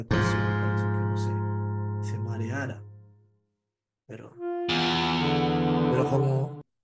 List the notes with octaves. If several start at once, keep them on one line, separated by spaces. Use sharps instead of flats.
G#2 F3
F4
E2
D3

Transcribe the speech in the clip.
ecuación, parece que uno se, se mareara. Pero, pero como